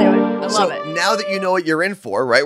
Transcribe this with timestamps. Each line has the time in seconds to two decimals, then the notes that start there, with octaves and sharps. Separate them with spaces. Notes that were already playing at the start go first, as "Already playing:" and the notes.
Already playing: D3 G3 A#3 D4
0.14 A#4
0.45 C5
0.76 D5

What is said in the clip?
do it. I love so it. Now that you know what you're in for, right?